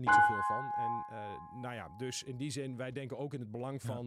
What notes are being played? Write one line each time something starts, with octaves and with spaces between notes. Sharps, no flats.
G#5 C6 F#6